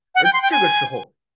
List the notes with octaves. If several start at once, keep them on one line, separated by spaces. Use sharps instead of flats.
F#5
G5
C6
G5
G#5